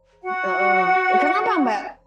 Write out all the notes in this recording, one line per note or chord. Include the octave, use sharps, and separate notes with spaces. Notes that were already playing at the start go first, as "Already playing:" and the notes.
F#4 F#5